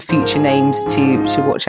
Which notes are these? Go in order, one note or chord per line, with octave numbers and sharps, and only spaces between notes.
G#2 F3 C5
A#4
G#4
G#4
G#2 F3
D4
D#4
F4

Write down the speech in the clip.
future names to to watch